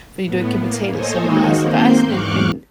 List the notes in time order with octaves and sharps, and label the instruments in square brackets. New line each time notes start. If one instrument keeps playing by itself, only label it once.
[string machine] A2 B3
A#3
A4 C5 C#5 D#5 G#5
D#3 G#3 A#3 D#4 F#4
A#3 C4 C6 G6
E2 G#2 C#6 D6 F6 F#6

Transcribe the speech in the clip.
fordi du ikke kan betale så meget. Så der er sådan en, en